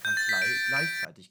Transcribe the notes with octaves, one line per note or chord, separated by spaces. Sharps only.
G6
A6
B6
D7
D7